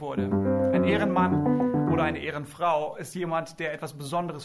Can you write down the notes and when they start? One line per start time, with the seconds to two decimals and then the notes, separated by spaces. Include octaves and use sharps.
0.17 G2
0.31 G2
0.45 C4
0.59 C4
0.74 F#2
0.88 E3
1.02 C4
1.17 F#2
1.32 D3
1.46 B3
1.60 B3
1.74 D3
1.87 E2